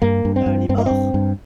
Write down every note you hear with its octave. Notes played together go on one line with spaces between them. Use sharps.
G2 A#3
G2
C4
G2
G2 C4
A#3
G2 C4
G2